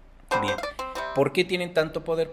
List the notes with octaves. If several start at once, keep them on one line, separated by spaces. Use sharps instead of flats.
D3 G3 C4 C5
C5
F5
D5
C4
C3 G3 C4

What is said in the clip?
Bien. ¿Por qué tienen tanto poder?